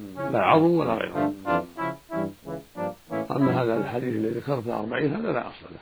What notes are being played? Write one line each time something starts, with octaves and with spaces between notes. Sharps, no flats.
C#3 F3 C#4 E4
G2 F3 C#4 F4
F2 C#3 F3 A#3 C#4
G2 D3 F3 A3 D4
F2 E3 G3 D4 F4
C#3 F3 C#4 E4
G2 E3 G3 C#4 E4
C#2 C#3 E3
G2 F3 A#3 D4
A2 E3 A#3 C#4 E4
G2 F3 C#4 E4
C#3 G3 C#4